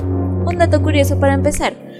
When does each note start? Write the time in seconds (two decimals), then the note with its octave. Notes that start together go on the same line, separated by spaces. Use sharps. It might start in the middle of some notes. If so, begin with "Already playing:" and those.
Already playing: F#2
0.57 F#2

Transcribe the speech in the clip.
Un dato curioso para empezar.